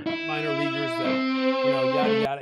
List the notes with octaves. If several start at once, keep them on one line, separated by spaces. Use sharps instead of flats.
E4
C4
A3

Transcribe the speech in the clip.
of minor leaguers that, you know, yada yada.